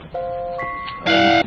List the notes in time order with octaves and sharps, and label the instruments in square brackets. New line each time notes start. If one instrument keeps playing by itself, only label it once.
[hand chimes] C5 F5
C#6 B6 C7
[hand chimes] E4 D5 [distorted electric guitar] F5 F#5